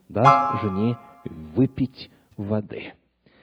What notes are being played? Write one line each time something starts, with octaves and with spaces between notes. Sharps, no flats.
F5 G#5 C6 D6 E6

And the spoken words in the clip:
даст жене выпить воды.